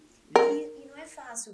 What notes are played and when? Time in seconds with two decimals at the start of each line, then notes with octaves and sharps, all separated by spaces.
0.36 A#4